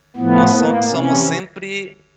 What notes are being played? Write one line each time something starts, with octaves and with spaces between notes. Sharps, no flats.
A2 F3 B3
A#3
C3 E3 C#4